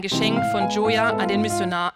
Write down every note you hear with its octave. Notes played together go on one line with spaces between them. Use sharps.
C3 E3 G#3
A2 F5
G#3 B3 G#5
A2 F5
E5
G#3 B3 A4
F4
G#2 F4
F4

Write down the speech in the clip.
Geschenk von Joya an den Missionar